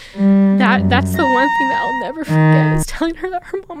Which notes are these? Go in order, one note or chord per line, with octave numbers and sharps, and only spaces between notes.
G3
F#2
A#5
D#3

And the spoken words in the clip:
that that's the one thing that I'll never forget is telling her that her mom